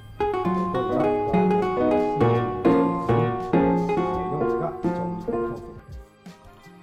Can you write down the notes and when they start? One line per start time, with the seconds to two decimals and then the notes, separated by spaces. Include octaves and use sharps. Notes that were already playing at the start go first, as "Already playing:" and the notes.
0.20 G#4
0.34 F#4
0.45 F#3 F4
0.75 F#4
0.89 B3 D#4
1.00 F#4
1.04 G#4
1.33 F#3 G#4
1.51 G#4
1.62 F#4
1.77 B3 D#4
1.91 G#4
2.21 A#2 F#4
2.65 F3 A#3 C#4 F4
3.09 A#2 F#4
3.53 F3 A#3 C#4 G#4
3.89 G#4
3.97 F3 F#4
4.40 A#3 F4
4.84 F3
5.28 A#3 F4